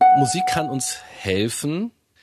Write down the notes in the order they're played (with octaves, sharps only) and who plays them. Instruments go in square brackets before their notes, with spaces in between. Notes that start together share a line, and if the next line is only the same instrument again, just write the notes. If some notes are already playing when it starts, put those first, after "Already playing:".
[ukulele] F#5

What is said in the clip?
Musik kann uns helfen,